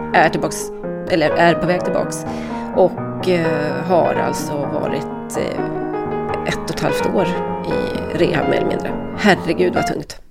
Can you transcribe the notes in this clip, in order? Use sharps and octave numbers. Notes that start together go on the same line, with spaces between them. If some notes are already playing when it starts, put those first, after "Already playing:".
Already playing: D#2 A#4
G#3
G#3
G#3
F3
F2
C#5
A#1 B4
D#5
D#3
C#5
A#1
B4
D#3
D#2
A#3
B1
B2
B1
F#3 B4
F#3
A#2
B4
F#3 A#4
D#3
G#1
A#3 G#4
A#3
G#1
D#3 F#4
F#4
D#3
G#4
D#2
G#4
D#2 G#4
G#3
G#3
B4
F#2 A#4
A#4
F3
G#4
F#2
F2 B4
F1
F3
C#3 F5
F#2
F#1
F2
F2
F#1
F5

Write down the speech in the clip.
är, tillbaks, eller är på väg tillbaks. Och har alltså varit uh, ett och ett halvt år i rehab mer eller mindre. Herregud vad tungt.